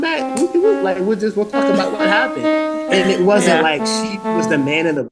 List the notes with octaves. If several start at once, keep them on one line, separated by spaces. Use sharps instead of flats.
C4
C#4
C#4
D#4
D#4
C4
B3
A3
A3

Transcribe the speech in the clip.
back, whoop, whoop, like we'll just we'll talk about what happened. And it wasn't yeah. like she was the man in the